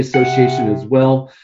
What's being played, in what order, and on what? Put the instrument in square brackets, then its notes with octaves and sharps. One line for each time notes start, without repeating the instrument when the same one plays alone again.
[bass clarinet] C3 [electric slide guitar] F#5